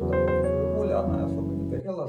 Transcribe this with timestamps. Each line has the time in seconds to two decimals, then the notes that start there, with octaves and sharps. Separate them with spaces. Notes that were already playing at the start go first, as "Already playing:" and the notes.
Already playing: E2 C#3 F#3
0.13 C5
0.28 C5
0.44 C#5
1.06 F#1 F#2 E3